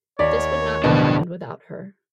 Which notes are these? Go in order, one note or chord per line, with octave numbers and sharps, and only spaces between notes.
D#2 A#4 C#5 D5 B6
A1 B2 D3 F3 D4 B4